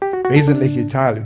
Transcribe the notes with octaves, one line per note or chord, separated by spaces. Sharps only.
G4
F#4
F#4
A4
D4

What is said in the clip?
wesentliche Teil,